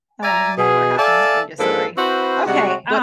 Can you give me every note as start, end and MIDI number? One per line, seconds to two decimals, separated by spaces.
0.23 0.52 74
0.23 0.52 76
0.23 0.52 80
0.23 0.52 82
0.57 0.97 47
0.57 0.97 68
0.98 1.41 69
0.98 1.41 74
0.98 1.41 76
0.98 1.41 77
0.98 1.41 80
0.98 1.41 81
1.59 1.85 44
1.59 1.85 53
1.59 1.85 58
1.59 1.85 62
1.59 1.85 69
1.59 1.85 71
1.98 2.42 60
1.98 2.42 64
1.98 2.42 66
1.98 2.42 71
1.98 2.42 72
2.47 2.75 48
2.47 2.75 55
2.47 2.75 56
2.47 2.75 66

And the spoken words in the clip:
That almost never happens that we disagree. Okay. But